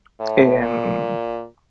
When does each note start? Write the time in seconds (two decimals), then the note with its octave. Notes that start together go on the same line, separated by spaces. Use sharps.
0.20 A2
0.60 A#2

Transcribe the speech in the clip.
e mm,